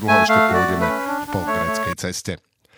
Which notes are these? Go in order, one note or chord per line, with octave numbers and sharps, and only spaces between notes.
A3 G#5
A3 F5
F#4
D5
A3
B4
C#4
D4
D4
A3 C#5
A3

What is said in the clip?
dlho ešte pôjdeme po gréckej ceste.